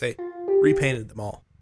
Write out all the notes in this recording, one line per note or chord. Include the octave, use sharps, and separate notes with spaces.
F4
G4